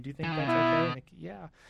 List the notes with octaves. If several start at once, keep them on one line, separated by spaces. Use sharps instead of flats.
E3
D#3
C#3
B2 E4